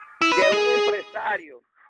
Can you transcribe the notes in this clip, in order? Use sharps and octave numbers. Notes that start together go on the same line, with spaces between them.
E4
B4
D#5
G#4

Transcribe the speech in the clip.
de un empresario